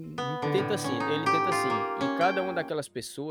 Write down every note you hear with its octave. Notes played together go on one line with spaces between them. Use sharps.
B3
D3
A2
C#4
D#4
G4
F4
A#3
C#4
G5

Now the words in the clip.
Não entendi. Tenta sim, ele tenta sim. Em cada uma daquelas pessoas,